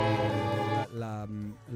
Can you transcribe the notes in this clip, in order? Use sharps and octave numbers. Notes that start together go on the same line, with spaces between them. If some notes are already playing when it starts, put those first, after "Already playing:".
Already playing: A2 C3 E4 G#4 C5
D4 G#4 D5